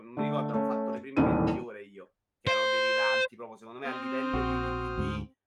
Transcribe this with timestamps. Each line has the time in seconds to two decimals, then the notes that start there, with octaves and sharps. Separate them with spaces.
0.17 D3 A3
0.53 A3 C#4
1.17 D#1 C2 A2 D#3 E3 D#7
2.47 C5
3.85 C4 C5 D#6 F6
4.34 A#1 F#4
4.98 D2 G#2